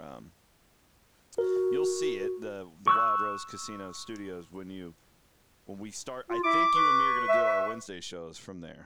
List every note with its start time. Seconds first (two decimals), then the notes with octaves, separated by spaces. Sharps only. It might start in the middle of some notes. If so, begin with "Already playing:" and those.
1.38 F#4 A#4
2.88 C#6 E6 F#6
6.30 F4
6.44 E4 D6
6.75 B4 C#6
7.29 E5